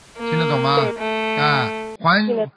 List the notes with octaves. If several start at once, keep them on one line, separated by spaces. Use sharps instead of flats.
A#3
A3